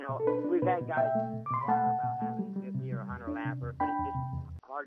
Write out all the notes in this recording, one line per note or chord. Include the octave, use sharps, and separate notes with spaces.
B2
A4
D4 B4
D4
B2 B4
B2
B2 E5 G5
A3
B2
D6
B2 C6
B5
A3 F#5 A5
B2
B2
A3
G3
G3
C3
G3
E2
D4
C3
E2
D4 G5 B5
E2
C3
E2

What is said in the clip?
know, we've had guys inquire about having 50 or 100 lapper, but it's just hard